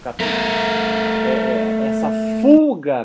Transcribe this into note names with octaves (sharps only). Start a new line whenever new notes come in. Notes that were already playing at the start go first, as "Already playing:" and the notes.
A3 A#4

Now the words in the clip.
capítulo. É, é, essa fuga